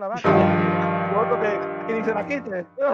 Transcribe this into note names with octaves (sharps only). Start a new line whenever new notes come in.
G2 D#3 F3 G3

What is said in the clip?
la máscara, a ver quién es. Y otro que, que se la quite, no